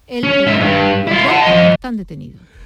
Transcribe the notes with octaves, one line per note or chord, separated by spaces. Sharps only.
C#4
G#2 E5
G2
E4 F4
F#5 A5
F3 D#5